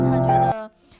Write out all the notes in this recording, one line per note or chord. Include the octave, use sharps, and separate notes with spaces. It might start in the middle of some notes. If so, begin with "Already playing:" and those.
Already playing: C2 C3 F3
G5